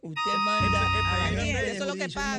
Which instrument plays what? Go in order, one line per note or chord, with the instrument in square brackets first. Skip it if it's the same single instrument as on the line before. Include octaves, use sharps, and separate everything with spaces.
[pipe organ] A#5 D#6
[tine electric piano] B1 F#2